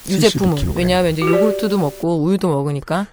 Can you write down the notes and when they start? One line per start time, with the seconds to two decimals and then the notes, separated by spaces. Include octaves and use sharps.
1.22 F#4
1.27 G4
1.33 D5